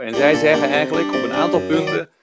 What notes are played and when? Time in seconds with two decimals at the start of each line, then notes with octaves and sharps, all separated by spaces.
0.13 G3 A#3 D4
0.34 A#2 A4
0.53 G3 A#3 D4
0.74 C3
0.94 G3 D4
1.13 C3 D5
1.33 G3 D4
1.53 F#2
1.73 D#3 F#3
1.87 D5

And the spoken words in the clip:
En zij zeggen eigenlijk op een aantal punten